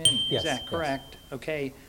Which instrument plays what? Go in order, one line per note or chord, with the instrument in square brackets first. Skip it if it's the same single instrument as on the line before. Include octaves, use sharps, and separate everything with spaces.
[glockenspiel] G7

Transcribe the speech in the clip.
in. Yes, Is that yes. correct? Okay.